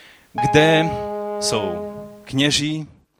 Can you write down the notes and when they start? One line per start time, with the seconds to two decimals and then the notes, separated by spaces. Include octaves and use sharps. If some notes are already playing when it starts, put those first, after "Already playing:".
0.38 G#3 G#5